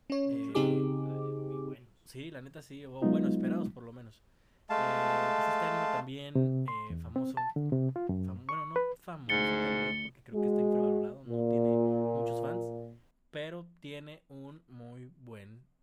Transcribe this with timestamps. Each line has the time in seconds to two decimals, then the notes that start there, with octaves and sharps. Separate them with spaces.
0.10 C#4 C#5
0.55 C#3 C4 D#4 G4 G#4 D6
3.02 F#3 G#3 B3 D#4 F4
4.70 G#3 A3 F5 A5
6.35 C3
6.68 C6
6.90 E2
7.16 C4
7.37 A5
7.56 D3
7.72 C3
7.96 F4
8.09 F#2
8.49 C#6
8.76 B4
9.29 D2 G#2 A6 C#7 G7
10.33 G#3 F#4
11.28 A#2